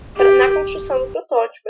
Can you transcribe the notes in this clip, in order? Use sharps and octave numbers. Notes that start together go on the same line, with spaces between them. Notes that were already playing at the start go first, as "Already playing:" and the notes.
G4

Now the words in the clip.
pra, na construção do protótipo.